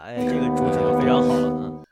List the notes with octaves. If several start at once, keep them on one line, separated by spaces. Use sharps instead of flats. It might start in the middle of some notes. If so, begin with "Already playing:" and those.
D#2 B3